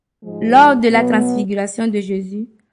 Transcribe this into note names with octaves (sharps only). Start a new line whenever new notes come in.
G#2 F3 G#3
B2 F#3 B3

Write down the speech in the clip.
Lors de la transfiguration de Jésus,